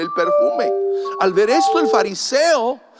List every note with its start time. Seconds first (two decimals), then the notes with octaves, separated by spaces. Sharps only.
0.02 D6
0.25 D5
0.49 F5
0.62 G4
1.05 C#6
1.50 G5
1.67 A4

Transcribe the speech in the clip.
el perfume. Al ver esto, el fariseo